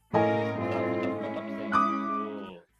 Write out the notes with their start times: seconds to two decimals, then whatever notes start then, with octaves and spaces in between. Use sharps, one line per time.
0.13 A2 A#3 C#4 A#4 D#5 G#5
0.56 G2 C4 F4
1.19 G#3 C#4 E4
1.72 D6 D#6 F#6